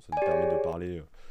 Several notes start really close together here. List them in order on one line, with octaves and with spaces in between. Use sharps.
G#5 D5 G4 C#5 G#4